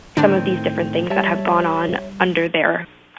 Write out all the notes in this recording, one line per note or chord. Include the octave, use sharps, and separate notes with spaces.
A2 D3 D#3 C4 D4
G3 C#5 E5 A5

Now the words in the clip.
some of these different things that have gone on under their